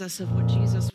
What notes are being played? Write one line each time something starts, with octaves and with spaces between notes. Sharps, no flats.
F2 A#2